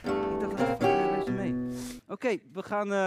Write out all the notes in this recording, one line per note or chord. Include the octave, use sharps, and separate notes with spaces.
E2 G2 A3
A#2 C#3 A#3 C4 A#4 F5
D#3 C#4 E4 F#4 G4
B2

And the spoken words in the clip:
Ik dacht, dat valt uh, reuze mee. Oké, we, gaan,